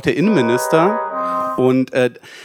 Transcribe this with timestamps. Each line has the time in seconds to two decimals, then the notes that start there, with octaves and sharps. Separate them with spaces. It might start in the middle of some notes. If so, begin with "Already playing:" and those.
0.23 G4 G#4 A#4 B4 C#5 D#5
1.10 C4 D#5 C6